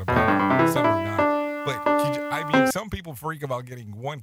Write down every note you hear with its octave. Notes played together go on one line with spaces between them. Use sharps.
B2
A2
G2
G2
C3
E3
D4
E4
D4
D4
C4